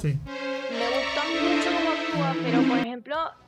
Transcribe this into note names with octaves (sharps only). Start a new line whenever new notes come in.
C#4 C5
D5 E5 A#5 C#6
D4 E4 A4 C5 D#5 E5
D#4 E4 E5
E3
C4 C#4 D#4 E4 C5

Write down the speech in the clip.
Sí. Me gusta mucho cómo actúa, pero por ejemplo,